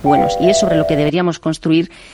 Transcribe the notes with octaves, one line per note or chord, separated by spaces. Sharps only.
G5
G4 B4 D5 F5
E5
D5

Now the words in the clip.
buenos. Y es sobre lo que deberíamos construir